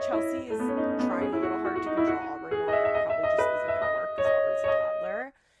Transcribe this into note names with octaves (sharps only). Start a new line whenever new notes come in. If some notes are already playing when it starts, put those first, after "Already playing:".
Already playing: C#5 D#5 E5
E4
A3
B3
C#4
D#4
C#4
B3
C#4
G#4
E4
F#4
F#4
F#4
D#4
E4
F#4
G#4
D#5
E5
E5
D#5
E5
D#5
B4
E5
D#5
C#5
D#5
C#5
D#5